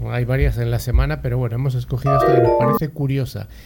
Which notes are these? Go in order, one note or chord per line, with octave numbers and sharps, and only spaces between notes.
D5 E5 F5 D6 D#6
E4 F#4 G4 A#4 B4 F5
F4 G#4 A#4 D#5
D5 A5
G#3 B3 A4 A#4 C6 D6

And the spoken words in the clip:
Hay varias en la semana, pero bueno, hemos escogido esta que nos parece curiosa,